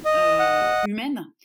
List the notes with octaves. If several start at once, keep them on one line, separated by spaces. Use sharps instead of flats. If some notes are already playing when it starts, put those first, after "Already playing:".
D#5
F#5